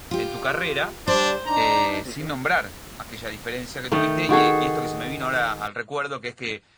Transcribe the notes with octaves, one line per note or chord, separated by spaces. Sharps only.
F4 G4
G3 D4 C5
D4 D#4 A#5
D#3 A3 D#4
D#3 F#4 G#4 A4